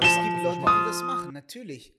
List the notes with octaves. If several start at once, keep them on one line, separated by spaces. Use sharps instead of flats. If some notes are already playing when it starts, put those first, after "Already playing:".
F3 E7 G7
F4 D#6